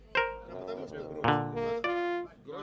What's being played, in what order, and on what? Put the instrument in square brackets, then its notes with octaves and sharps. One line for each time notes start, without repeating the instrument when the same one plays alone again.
[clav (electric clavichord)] A#4 C5
[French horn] F#2
D#2
[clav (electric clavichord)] A#2 D3
[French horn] A#3
[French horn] F4 [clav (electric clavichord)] D5